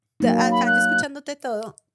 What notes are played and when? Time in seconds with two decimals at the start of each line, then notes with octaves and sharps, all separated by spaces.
0.20 F#3 A#3 D#4
0.51 B5
0.66 F#6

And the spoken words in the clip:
Acá yo escuchándote todo,